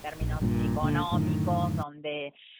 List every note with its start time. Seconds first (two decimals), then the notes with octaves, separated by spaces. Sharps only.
0.21 A#1
0.40 A#1 G2 A#2
0.81 C#2 A#2 D3
1.12 F#2 A2 D3 D#3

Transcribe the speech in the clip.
términos económicos, donde